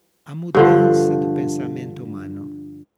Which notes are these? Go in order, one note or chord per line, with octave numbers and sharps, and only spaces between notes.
G2 D3 F3